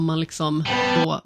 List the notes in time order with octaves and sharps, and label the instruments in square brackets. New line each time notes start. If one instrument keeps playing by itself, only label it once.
[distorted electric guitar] G3 [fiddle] B3 A5